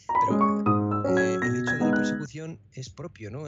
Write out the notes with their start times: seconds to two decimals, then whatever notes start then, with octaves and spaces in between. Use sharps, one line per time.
0.09 A#5
0.15 B5
0.28 G#3 C#4
0.41 C#6
0.66 G#2 D#6
0.91 E6
1.04 F#3 C#4
1.17 G#6
1.42 B2 A#6
1.67 G#6
1.80 G#3 B3 D#4
1.93 F#6